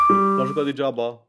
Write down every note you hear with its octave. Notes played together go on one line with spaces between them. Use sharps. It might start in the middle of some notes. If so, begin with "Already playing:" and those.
Already playing: D6
G3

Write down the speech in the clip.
L-a jucat degeaba.